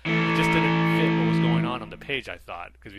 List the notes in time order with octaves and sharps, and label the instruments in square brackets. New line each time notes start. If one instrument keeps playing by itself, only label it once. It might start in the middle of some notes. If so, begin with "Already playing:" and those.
[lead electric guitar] E3 A3